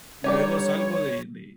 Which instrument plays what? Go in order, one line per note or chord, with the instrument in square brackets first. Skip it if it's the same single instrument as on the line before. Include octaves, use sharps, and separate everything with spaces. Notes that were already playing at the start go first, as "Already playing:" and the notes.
[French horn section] D3 E3 G3 [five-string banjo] D#4 G4 D5 [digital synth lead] C#5